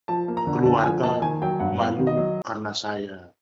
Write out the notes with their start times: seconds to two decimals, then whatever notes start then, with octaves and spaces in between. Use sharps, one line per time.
0.08 F3 A5
0.28 A#3
0.37 A#5
0.47 D3
0.65 D3 A5
0.84 F3 G#5
1.03 A#3 A5
1.22 D#3 G#5
1.42 F#3 G5
1.60 G2 F#5
1.78 B3 F5
1.98 D#3
2.07 D#5
2.17 F#3